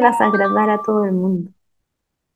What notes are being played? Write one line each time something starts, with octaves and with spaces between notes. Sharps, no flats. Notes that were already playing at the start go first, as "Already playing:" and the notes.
A#5
A#5
D6
G6
D6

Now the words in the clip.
vas a agradar a todo el mundo.